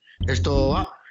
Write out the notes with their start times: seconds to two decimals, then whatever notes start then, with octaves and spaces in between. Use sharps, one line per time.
0.21 F2
0.54 B3 D#4
0.67 F#3